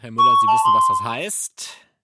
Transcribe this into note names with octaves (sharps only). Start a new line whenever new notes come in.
C#6
A5
C6